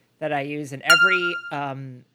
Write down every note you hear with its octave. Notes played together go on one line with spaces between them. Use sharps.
F6